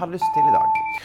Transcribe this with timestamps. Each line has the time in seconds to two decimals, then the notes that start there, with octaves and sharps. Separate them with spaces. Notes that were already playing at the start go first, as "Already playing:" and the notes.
0.22 A5
0.75 D7